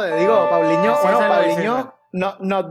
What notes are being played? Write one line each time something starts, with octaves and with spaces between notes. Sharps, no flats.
D5 A5 D6